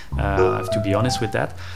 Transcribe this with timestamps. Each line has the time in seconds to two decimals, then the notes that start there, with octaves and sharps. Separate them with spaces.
0.12 C#2
0.36 G#2 F#4 A#4 D#6
0.68 G#2 E5
1.08 G5